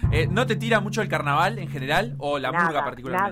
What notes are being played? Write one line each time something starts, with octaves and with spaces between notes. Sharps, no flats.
A2 C#3 F3 A3